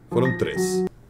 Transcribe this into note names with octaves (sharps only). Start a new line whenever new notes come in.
F3
A#6
F#3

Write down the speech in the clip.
Foram três.